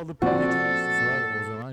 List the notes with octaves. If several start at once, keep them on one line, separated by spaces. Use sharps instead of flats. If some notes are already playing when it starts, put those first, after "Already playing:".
A#2 F3 C4 F#4 A4 D5